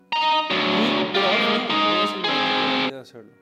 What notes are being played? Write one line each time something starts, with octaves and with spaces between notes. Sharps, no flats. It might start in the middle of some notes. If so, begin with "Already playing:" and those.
D#5 A#5
D2 F#3
F4 G4
G#3 A#3
G#3 D#4
C4 G#4